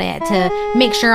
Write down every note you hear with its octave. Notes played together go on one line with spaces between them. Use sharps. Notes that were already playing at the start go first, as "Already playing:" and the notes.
E4
F#4
G#4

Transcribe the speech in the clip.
it to make sure